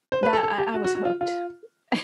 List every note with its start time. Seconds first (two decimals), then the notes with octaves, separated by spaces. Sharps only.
0.12 C5
0.23 B4
0.33 A4
0.43 A4
0.58 G4
0.74 F#4
0.84 F#4
0.95 F#4
1.05 F4
1.21 F4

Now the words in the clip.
that I, I was hooked